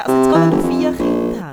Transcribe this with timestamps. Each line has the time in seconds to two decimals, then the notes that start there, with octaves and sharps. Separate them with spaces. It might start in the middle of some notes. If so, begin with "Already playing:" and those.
0.08 C3
0.34 E3
0.51 G1
0.63 F2
0.99 A#1